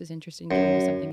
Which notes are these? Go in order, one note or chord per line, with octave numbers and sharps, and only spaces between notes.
F#2